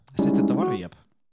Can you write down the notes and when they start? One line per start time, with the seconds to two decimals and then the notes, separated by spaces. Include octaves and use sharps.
0.19 G3 G#3 C#4 D#4 E4
0.63 F#4